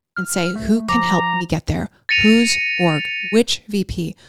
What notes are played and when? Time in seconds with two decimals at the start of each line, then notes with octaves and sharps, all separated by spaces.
0.16 F6
0.56 A3
0.89 F3 A#5 D6
2.09 A6 A#6 C#7 D#7 F7